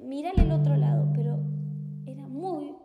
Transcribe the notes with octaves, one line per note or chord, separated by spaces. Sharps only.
D3 G3